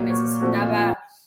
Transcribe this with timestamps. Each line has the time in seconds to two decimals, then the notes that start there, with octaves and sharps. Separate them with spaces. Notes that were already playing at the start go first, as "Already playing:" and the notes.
Already playing: A#2 F#3 A#3
0.10 C#5
0.41 A#2 F3 A3 C4 F#4
0.62 F4
0.77 F4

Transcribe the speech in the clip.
necesitaba